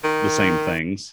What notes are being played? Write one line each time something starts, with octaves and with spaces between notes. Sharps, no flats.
D#3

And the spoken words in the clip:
the same things.